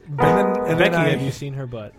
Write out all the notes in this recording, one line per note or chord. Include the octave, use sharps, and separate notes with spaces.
G#3 B3 A#4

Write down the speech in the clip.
And then and Becky, then I, have you seen her butt?